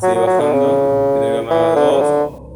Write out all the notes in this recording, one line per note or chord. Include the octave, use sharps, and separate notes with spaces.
F#3
F#3
F#3
D3
C#3
E3
D3
C#3
D3